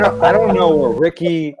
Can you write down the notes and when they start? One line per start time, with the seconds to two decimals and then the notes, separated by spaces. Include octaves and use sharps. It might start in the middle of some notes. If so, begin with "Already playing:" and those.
Already playing: G#2 A3 B4
0.22 E3 B4
0.53 G3 A#4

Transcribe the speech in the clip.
don't. I don't know where Rickie.